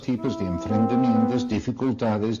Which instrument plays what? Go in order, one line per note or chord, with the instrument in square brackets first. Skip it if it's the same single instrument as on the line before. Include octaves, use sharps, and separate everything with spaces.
[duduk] E4
[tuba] A#3 [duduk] C4
[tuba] B3